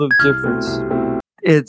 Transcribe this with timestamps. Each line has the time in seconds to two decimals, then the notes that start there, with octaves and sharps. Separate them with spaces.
0.11 G#6
0.19 C2 F6
0.43 B2 A3 C4 E4
0.67 C2
0.90 B2 A3 C4 E4